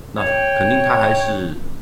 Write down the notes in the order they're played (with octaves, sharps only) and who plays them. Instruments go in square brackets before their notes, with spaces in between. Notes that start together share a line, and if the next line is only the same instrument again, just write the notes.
[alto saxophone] C#5 [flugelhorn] G5